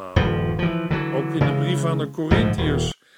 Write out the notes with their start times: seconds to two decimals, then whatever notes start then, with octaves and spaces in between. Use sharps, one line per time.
0.16 D#1 G2 F3
0.59 E3 F3
0.91 D3 E3 F#3
1.41 C#3 E3 G#3
2.31 A#1 G#2 D3 F3
2.58 D#1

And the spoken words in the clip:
aan. Ook in de brief aan de Corinthiërs